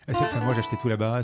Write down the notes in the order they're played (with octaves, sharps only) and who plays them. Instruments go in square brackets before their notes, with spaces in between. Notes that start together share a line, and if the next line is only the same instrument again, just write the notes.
[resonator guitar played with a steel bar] F4
A3
D4
B3
E4